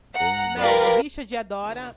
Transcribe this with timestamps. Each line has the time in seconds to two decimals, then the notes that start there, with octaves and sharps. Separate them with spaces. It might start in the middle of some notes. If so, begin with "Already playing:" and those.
0.15 F#5 A#5
0.60 F4 G4 A#4 B4 D5 F5